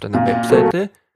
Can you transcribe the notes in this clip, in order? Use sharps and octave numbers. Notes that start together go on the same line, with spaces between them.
A#2
F#3 A3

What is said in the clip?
deiner Webseite